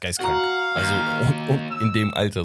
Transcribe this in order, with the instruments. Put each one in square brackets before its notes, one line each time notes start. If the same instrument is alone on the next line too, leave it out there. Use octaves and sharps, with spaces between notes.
[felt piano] F#4 A#5 [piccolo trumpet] F5 [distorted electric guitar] F#5
[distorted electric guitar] D#2
[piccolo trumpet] E6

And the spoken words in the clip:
geistkrank. Also, und, und in dem Alter,